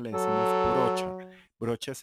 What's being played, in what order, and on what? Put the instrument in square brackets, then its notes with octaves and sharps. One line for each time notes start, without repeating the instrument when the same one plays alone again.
[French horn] F#3 [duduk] A4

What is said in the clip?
le decimos brocha broches